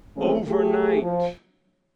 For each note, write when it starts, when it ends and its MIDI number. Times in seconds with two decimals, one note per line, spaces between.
0.17 0.36 49
0.17 0.36 52
0.17 0.36 53
0.17 0.36 56
0.17 0.36 57
0.17 0.36 60
0.48 0.98 57
0.48 0.98 67
0.48 0.98 68
1.02 1.25 53